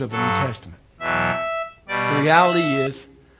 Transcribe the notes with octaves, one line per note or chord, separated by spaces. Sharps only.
G2 F#3 A4
E2 B2 F#3 E5
B2 G3 D5
E5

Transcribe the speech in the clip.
of the New Testament. The reality is